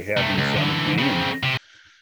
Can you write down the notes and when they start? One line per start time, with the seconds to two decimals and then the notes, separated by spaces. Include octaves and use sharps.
0.17 C3 A3
0.38 C#2
0.56 D3 E3
0.99 C#3 C4
1.43 C3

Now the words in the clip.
have in front of me and